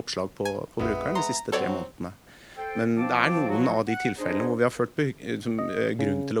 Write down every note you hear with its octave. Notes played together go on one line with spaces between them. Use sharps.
G#5
A#1 F2 G#3 B3 E5
A#5 C6
F#3 C4 A4 C#5 D5
A4 C5 G5
F3 C4 A5 D6
F#3 F#4
F#5
G#3 D4 D#4 G#4 C5
D#5
C#3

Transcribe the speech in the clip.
oppslag på, på, brukeren de siste tre månedene. Men det er noen av de tilfellene hvor vi har ført eh, grunn til